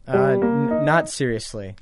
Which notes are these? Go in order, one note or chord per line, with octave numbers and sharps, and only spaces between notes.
G3
A#3
D#4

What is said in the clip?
Uh, n- not seriously.